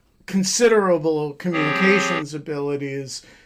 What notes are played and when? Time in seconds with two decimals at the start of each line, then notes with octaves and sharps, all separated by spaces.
1.52 F3 C4 G4 G#4 C#5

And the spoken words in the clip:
considerable communications abilities